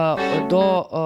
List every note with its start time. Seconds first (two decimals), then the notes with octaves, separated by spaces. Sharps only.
0.17 G3 C#4 F#4 A4
0.39 A3
0.61 G#3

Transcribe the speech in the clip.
uh, do